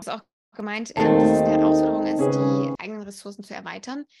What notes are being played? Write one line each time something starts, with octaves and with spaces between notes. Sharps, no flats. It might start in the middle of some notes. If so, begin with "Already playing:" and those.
D#2 D#3 A3 C4 D#4 A5 A6
C#3 C#4 G#4 B4